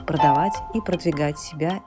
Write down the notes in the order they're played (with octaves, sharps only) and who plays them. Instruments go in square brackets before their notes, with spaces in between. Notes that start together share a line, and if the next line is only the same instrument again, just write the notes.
[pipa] E5 F#5 A5 B5